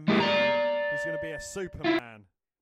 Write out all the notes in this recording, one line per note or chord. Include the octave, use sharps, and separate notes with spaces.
G#3 A#3 E4 G4 G#4
D5 A#5
E4 F4